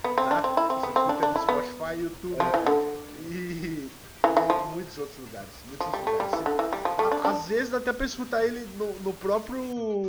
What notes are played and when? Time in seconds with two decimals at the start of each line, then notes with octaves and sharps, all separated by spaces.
0.04 B3
0.18 C4
0.31 D4
0.44 C4
0.57 E4
0.70 C4
0.83 B3
0.96 C4
1.09 D4
1.23 D4
1.36 E4
1.49 B3
2.40 F3
2.54 E3
2.66 D3
4.24 E3
4.37 E3
4.50 F3
5.80 F3
5.93 G3
6.07 A3
6.20 G3
6.33 E3
6.46 D3
6.59 E3
6.73 G3
6.85 F3
6.99 A3
7.12 D4
7.25 D4